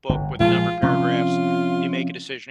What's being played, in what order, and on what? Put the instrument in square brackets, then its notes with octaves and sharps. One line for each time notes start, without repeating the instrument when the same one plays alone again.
[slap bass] G1
[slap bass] A#1 F3 G#3 [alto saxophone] F4
[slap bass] C3 F3 C#4 [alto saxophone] F4